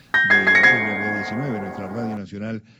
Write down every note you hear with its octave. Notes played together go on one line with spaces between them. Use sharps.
G6 A#6
G#6 C7
G#6 C7
A#6 C#7
G#6 C7